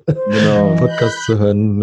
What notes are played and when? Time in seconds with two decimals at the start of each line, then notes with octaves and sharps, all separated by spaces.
0.15 C5
0.51 E3 D#5
0.84 B5 F#6 G6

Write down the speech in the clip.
Genau. Podcast zu hören.